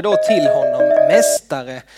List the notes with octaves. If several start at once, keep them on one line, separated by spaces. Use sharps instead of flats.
C5 D#5
E5
G#4 D#5
D5
D#4 D5
E5
D#5
G#4 D5